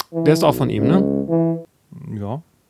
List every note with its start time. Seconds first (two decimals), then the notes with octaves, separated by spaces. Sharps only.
0.13 E3
0.45 B1
0.76 C#2
1.29 E3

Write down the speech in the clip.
Der ist auch von ihm, ne? ja.